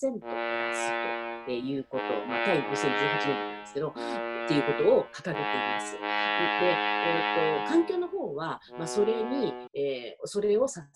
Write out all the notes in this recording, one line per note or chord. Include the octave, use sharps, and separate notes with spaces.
A#2
G#2
A#2
G#2
A#2
G#2
G#2
B2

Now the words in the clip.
減らすと。いうこと、まあ、対2018年の時なんですけど、っていうことを掲げています。で、えっ、ー、と、環境の方は、まあ、それに、えー、それを支